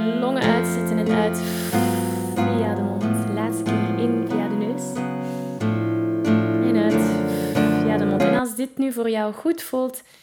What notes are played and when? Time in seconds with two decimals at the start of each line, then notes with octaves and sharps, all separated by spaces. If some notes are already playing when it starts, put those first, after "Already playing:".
Already playing: F3 A3 F4
0.42 F2 F3 A3
1.06 F2 F3 A3
1.72 G#2 F#3 B3 F4
2.36 G#2 F#3 B3 F4
3.01 A2 F3 G#3 B3
3.66 A2 F3 G#3 B3
4.30 C#3 F#3 B3
4.95 C#3 F#3 B3
5.60 A2 F3 A3 D4
6.24 A2 F3 A3 D4
6.90 F#2 D3 F3 A3 D4
7.55 F#2 D3 F3 A3 D4
8.20 D3 F3 G#3 C#4 F4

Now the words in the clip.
longen uitzetten en uit via de mond. Laatste keer in via de neus. En uit via de mond. En als dit nu voor jou goed voelt,